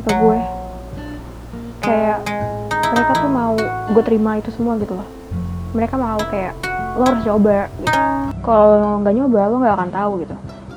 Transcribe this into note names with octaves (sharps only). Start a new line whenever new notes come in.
F#3
G#3
G#3
D#4
E4
D#4
E4
F#4
E4
F#4
E4
D#4
C#4